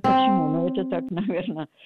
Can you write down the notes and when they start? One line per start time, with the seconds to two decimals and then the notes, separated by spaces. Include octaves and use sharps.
0.04 C4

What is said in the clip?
почему, но это так, наверное,